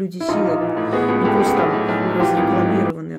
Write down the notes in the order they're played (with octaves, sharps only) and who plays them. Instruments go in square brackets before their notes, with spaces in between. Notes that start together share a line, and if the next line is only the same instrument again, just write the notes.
[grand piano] E4
[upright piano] A#1 [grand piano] D#4 F4
[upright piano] A#1
E3
A2
[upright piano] B3 [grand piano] F#4 G#4
[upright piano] C#2
[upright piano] C#2 [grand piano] G4 A4
[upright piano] C#2 [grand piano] G4 A4
[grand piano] F#4 G#4
[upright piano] B1
A2
B1
F#3
[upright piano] E3 [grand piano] F4 G4
[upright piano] G#1
G#2
A3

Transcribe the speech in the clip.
люди силы, не просто там разрекламированные,